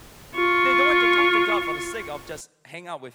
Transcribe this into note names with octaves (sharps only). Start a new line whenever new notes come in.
F4 C#6